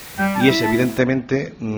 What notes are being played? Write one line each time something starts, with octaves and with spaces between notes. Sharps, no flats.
G3 G5
A5
G5
E4
A5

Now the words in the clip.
Y es evidentemente